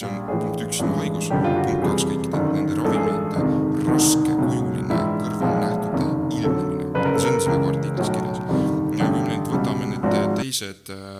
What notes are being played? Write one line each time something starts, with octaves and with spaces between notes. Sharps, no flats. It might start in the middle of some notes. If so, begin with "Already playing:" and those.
Already playing: A#1 A#2 G3
A#1 A2 E3 G#4
A1 G2 E3 G#3
F#1 F#2 D3 G3 G4
F4
F#4
F2 C3 E3 G3 G#4
G1 F#2 D#3
A1 G2 E3 G#3 A4
G#4
A4
G1 F2 C3 D#3 G#3
E1 D2 C3 D#3 D#4
C#2 B2 F#3
A#1 G#2 E3 E4
B1 A#2 F3 G#3
F#1 F2 C3 D#3
F2 D3 F#3 A4
G1 F#2 C#3 B4
A#4
A4
A#4
C#2 C#3 E3 A#4
B1 A2 F#3
G1 F2 C3 D#3 G3
A1 G2 D3 G4
C#2 B2 G3
G#1 G#2 F3 F#4